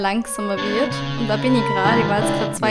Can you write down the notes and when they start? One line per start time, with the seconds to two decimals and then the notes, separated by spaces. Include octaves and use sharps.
0.21 B4 C#5 C#6
0.58 B3 D4
0.90 C#3
1.40 A#4 B5
1.84 C#2 G#2 D#3 E3 A6
2.17 C#2 G#3 C#4 D4 E4 E5 G5